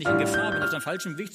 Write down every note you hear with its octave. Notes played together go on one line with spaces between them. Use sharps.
A1 A2 G3 D4 F4 F6
G6
G6
F6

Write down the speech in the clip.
ich in Gefahr bin, auf den falschen Weg